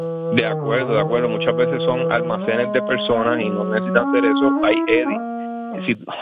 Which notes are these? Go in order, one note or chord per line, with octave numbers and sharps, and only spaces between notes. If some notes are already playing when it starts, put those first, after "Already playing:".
Already playing: E3
D#3
C#3
B2
C#3
D#3
E3
E3
F#3
G#3
A#3
D#4
F#3
C#4
D#4
E4
E4
D#4
C#4
G#3
A#3
F#3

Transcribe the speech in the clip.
De acuerdo, de acuerdo. Muchas veces son almacenes de personas y no necesitan hacer eso. Hay Eddie. Si,